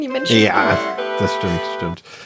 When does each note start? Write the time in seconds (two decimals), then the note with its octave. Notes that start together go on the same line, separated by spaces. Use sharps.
0.10 C5
0.53 G3 A3 C#4 E4 F#5 C6
0.98 A3 B3 G4 B4